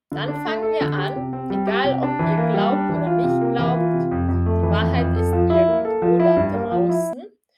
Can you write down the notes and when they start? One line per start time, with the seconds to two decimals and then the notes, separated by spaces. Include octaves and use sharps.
0.12 D3
0.28 D4
0.46 A3
0.63 A4
0.81 D3
0.98 G4
1.16 C3
1.33 C4
1.50 G3
1.67 G4
1.84 C3
2.03 D4
2.19 E3
2.37 A#3
2.54 G3
2.72 D4
2.89 E3
3.06 F4
3.24 C3
3.41 A#3
3.59 E3
3.76 F4
3.93 C3
4.11 F2
4.28 F2
4.46 A3
4.63 E3
4.80 F2
4.98 F2
5.16 A4
5.33 F3
5.50 E4
5.68 A#3
5.85 A4
6.02 F3
6.20 E4
6.37 G2
6.54 A#3
6.72 F3
6.89 E4